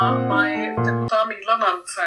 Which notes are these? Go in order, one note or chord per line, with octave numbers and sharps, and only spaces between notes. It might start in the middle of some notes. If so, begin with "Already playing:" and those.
Already playing: A#2 F#5
C4
D#4
A3
A#2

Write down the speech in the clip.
mají tekutá mídla na